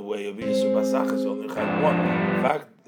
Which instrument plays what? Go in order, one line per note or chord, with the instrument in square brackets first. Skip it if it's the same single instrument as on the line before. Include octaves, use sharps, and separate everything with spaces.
[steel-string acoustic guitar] G#3 C4 C5
[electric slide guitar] F2 G#2 D4 [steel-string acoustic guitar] F3
[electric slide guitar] G3 B3